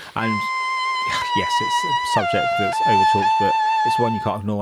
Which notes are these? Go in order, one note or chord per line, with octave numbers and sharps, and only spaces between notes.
C6
B5
F5
A5
A5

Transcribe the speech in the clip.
And yes, it's a subject that's overtalked, but it's one you can't ignore.